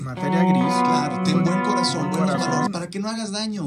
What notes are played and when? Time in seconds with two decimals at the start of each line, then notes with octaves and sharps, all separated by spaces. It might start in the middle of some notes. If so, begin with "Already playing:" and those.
0.17 F#3
0.61 B3 F4
1.04 F#3
1.46 B3 F4
1.90 F#3
2.34 B3 F4